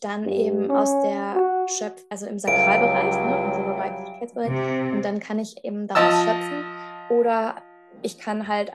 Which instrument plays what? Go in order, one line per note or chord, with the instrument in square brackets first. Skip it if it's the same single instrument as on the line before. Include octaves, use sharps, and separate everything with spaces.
[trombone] G2
C#4
F#4
[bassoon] C#2 [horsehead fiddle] F#3 G3 [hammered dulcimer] E5 F5 G#5 [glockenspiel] D7
[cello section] C3
[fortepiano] F3 D#5 A5 E6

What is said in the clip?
dann eben aus der Schöpf, also im Sakralbereich, ne, unserer ja. Weiblichkeitsbereich, und dann kann ich eben daraus schöpfen. Oder ich kann halt